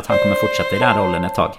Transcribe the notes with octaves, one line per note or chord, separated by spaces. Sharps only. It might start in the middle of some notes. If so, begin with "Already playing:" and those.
C5 D5
C#5 A5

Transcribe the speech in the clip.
att han kommer fortsätta i den rollen ett tag.